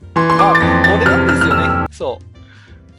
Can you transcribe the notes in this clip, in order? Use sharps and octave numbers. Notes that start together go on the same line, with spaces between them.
E3 C6
C6
D6
A6
F2 A#6
A6
C3 F6
F6
F6
F2 E6